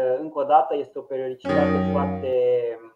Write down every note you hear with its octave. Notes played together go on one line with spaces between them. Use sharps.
F#2 D#3 C#4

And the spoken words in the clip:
încă o dată, este o periodicitate foarte